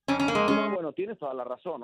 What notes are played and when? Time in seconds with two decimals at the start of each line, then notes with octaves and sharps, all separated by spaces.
0.08 F2 C#4
0.20 C#4
0.28 A#3
0.35 G#3
0.48 C#4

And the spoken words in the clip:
No, bueno, tienes toda la razón.